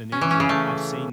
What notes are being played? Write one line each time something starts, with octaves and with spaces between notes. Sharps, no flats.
C#4
E3
C#4
C#3
A3